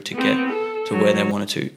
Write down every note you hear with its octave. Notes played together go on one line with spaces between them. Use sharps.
B3 C4
A4
F#3